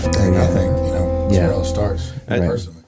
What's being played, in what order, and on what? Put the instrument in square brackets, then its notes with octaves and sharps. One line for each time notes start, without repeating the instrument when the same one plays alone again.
[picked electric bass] E1 E2 B3 [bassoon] C4